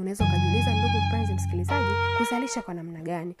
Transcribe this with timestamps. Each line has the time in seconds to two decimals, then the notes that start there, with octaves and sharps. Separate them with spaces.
0.20 F#2 C#3 E3 G#5
1.69 A#4